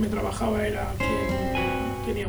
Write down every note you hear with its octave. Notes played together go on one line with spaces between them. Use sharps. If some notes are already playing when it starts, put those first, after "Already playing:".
C#4 E4 C5
G3 C4
F#4 B4 G#5